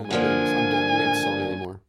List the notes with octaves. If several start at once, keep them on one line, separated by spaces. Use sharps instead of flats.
D3 F3 A#3 D4 G#5